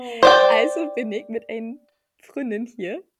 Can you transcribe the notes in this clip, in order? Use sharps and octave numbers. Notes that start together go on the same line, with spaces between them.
C5 D5 G5